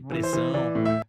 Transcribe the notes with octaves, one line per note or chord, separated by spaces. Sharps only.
E3
C5
E3
E3 D5
A2
E5